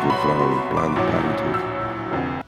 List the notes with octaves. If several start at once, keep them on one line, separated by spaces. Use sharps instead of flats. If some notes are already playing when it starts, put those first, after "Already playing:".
Already playing: C2 B2 F#3 C6
B5
B5
C6
D6
A#1 A2 F#3
E6
F1 F2 D3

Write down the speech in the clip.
voor vrouwen, Planned Parenthood.